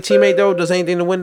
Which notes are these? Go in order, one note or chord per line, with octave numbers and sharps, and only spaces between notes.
C5